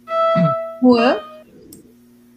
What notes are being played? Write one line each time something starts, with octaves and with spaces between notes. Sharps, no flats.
E5
D#5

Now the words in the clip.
Juan?